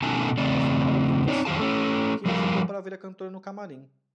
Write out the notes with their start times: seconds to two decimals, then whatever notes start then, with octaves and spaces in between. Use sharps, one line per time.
0.02 B2 D#3 A3 C#4 G#5 A5
0.38 E2 C#3 A3 C4 D5
1.27 C4 D4 D#4 C#5 D5
1.45 F2 D#3 F#3 F5 A5
1.60 A3 C#4
2.25 F3 G3 F#4 A#4 F5